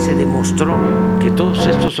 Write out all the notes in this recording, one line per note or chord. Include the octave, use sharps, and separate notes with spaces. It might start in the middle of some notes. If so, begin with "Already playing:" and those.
Already playing: F#2 E3 B3
G#2 F#3 A3
C#2 C#3 G#3 B3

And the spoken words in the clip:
se demostró que todos estos